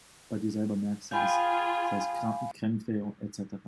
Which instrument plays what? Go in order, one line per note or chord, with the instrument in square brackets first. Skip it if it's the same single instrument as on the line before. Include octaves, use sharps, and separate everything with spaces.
[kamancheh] F4 G#4 [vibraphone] F5 G#5 [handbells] G5 B5 G6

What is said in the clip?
bei dir selber merkst, sei es, sei es Krämpfe etc.,